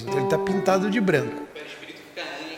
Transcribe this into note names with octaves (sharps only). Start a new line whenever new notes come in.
G3
F#4
D4
A4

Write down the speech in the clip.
Então, ele está pintado de branco. O perispírito fica